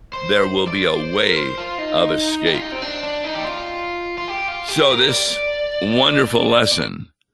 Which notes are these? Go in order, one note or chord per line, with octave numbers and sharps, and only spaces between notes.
C5
D5
C5
A#4
C5
F4
D#4
G4
F4
D#4
C4
D4
D4
D#4
G4
F4
F4
G4
F4
G4
A#4
D5
D5